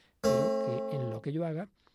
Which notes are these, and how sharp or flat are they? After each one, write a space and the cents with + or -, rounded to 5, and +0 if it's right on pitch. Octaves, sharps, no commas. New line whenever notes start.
A3 +0 C4 +45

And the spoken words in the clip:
pero que en lo que yo haga